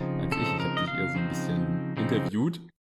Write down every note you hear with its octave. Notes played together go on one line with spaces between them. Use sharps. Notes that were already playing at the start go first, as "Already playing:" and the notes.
Already playing: C#3 F3 C4 D#4
C#3 F3 C4 D#4 A4
A#4
D#5
F5
C#3 F3 C4 D#4
C#3 F3 C4 D#4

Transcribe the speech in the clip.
als ich. Ich habe dich eher so ein bisschen interviewt.